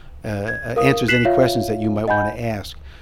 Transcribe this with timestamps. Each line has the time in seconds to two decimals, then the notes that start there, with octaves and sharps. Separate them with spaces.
0.48 G#6
0.76 A#4 F5 D#6
1.08 F#6 B6 C7 E7 F#7
1.25 F4 C#5 E5 F5
2.08 D#5 F#5 G#5 B5 G6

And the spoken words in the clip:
uh, uh answers any questions that you might want to ask,